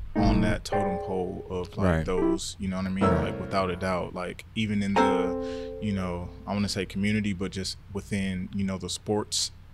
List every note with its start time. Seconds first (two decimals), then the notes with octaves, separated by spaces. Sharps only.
0.16 B1 F#2 A2 A3 D#4
0.72 G#4 C5 D5 G5
2.17 E4 G4
3.01 C2 A3 A#4 C#5 E6
4.96 C4 A4 C5 G#5 A#5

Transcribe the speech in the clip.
on that totem pole of like Right. those. You know what I mean? Right. Like without a doubt, like even in the you know I want to say community, but just within you know the sports